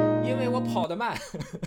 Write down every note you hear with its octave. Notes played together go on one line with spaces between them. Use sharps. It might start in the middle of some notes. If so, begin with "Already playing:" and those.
Already playing: A#2 G#3 D#4 D#5